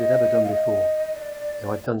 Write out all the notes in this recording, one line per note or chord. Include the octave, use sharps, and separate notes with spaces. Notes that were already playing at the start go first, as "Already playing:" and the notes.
Already playing: D#5
F5
D#5
D#5
D5